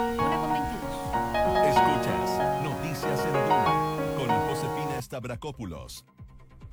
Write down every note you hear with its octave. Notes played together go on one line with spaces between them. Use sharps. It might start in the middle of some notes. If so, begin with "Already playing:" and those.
Already playing: A#3 F#5 A#5
D#3 G#5 C#6
D#3 F#5 A#5
C#4
A#2 F#5 A#5
D#5 G#5
F#3
D#5 G#5
A#2 F#5 A#5
F#3
C#3 D#5 G#5
C#3
G#3 F#4 A#4
F#4 A#4
G#3 G#4 C#5
F#5 A#5
D#3 G#5 C#6
C#4
D#3 F#5 A#5
D#3